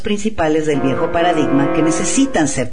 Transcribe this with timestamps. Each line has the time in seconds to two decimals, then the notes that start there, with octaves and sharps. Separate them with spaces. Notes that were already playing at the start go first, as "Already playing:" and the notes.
0.73 D#3 F3 A#3 C5
1.16 E3 F#3